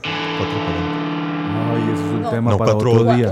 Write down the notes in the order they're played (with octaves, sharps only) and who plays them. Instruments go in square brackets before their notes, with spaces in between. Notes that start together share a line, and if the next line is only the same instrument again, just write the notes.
[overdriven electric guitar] D3 E3